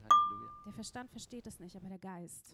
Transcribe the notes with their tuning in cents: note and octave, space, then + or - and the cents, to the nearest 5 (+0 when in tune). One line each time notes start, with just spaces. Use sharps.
D6 +30